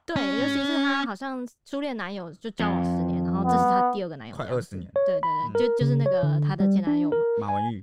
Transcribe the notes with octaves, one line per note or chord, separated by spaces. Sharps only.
C#4
F2
B3
C#5
B5
A#4
C#3
C#5
D3
G3
D4
A#4
G#5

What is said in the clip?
对，尤其是他好像初恋男友就交往十年，然后这是他第二个男友，快二十年。对对对，嗯、就就是那个他的前男友嘛，马文玉。